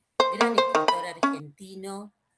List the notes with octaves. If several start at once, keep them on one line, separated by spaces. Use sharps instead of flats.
C5
A#3
C5
D#3
B5
C#4